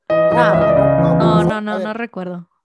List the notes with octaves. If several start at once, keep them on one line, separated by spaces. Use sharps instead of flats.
E3 D#5
E3 D#5
C#2 E5
D#5
D5
C#3 D#5
E2
F3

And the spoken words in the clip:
No, no, no, no, no, no recuerdo.